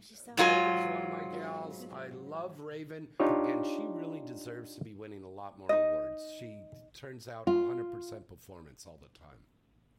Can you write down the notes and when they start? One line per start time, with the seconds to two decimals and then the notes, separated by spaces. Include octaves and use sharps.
0.37 G#2 F#3 F4 A4 G#5
3.20 D4 D#4 F4 G4 C#5
5.69 D#4 D#5
7.47 F4